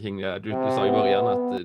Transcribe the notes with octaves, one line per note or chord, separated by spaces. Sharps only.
C3
B3